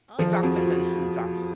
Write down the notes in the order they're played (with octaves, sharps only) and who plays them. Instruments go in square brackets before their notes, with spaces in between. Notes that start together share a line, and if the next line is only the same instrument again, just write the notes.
[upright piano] F3 [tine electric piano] A4
[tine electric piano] G#4
[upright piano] F2 [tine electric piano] F#4
[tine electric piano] F4
F#4